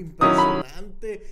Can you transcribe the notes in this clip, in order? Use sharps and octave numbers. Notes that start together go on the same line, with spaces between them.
D#3 F#3 C#4 E4 D#6
B5